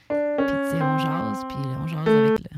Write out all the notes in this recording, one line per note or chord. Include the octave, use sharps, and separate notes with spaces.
D4
C#4
C4
A3